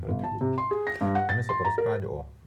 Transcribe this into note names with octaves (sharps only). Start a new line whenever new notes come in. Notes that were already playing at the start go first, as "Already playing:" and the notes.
G1
A5
C3
C6
G#4
A#6
G2
F#5
A6
C6
A#5
A#4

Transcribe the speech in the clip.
pre mhm. tých ľudí. Poďme sa porozprávať o,